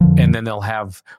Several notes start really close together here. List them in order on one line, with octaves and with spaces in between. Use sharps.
F3 D3 F2